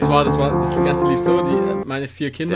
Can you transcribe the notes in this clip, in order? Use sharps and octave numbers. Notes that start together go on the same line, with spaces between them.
D2
D2
F3
F3
F4
F3
G3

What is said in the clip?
zwar, das war, das Ganze lief so, die, äh, meine vier Kinder.